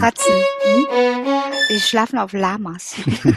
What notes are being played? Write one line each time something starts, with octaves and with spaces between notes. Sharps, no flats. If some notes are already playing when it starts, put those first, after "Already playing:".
C#5
C#5
B3
C#4
A6